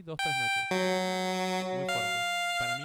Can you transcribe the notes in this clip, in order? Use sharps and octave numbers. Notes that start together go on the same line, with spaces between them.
G5
F#3
F5